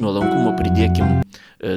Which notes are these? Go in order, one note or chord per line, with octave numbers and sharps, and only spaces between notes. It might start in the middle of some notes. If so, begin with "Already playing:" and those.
Already playing: C#3
F#3 E4 F#4
F2
C3 F4 G4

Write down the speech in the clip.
nuolankumo pridėkim e,